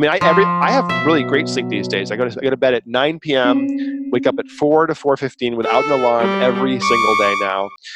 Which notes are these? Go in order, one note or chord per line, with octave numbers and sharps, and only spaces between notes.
F3
B2 F#3 E5
C4 C#4
A4
G3
C#6 D6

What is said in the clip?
mean, I every I have really great sleep these days. I go to I go to bed at 9 p.m wake up at 4 to 4.15 without an alarm every single day now